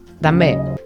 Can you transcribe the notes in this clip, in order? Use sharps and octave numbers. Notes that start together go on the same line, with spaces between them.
D#2 C#3 F#3
D#5
C#5